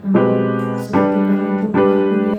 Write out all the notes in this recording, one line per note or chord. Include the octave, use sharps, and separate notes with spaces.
B2 G#3 C4 G4 B4
G3 D4 G4 B4
G3 D4 G4 B4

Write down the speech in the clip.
kami, seperti kami pun mengampuni